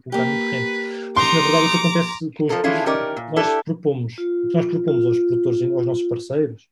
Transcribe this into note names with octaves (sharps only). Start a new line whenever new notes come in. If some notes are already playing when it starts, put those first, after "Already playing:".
A#3 G4 B4
D#4 A#5 C6 D6
F2 F3 D#4 A4 A#4
C#4 D4 E4 F4 G#4
C#4 D#4 G4 A#4 D5
A#2
D4 E4 G4 A4
F4
F4